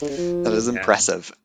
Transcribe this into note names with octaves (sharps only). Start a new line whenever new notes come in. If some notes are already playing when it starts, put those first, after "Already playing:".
D3
C#3
F3